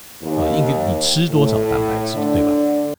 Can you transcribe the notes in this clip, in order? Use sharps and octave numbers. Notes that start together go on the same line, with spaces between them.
D#2
A2
D3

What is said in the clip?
呃，应该你吃多少蛋白质，对吧？